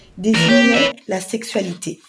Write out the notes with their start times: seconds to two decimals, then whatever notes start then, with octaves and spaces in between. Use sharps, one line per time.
0.34 E3 D4 A#4
0.49 G4 C#5
0.62 C4
0.75 B4 C#5 E5